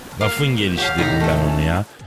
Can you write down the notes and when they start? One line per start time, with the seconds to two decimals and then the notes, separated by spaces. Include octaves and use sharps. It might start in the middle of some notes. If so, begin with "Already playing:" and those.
0.21 A#3 F5
0.60 F3
0.77 G4 C#5 F5 F#5
0.98 C2 A2 D#4 G4 A#5
1.20 A3 A4
1.43 C#4 G#5 A5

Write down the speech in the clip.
Lafın gelişi dedim ben onu ya.